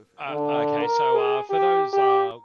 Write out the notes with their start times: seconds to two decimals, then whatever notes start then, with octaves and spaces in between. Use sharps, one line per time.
0.29 D3
0.80 A#4
1.14 G#4
1.50 G4
1.93 G4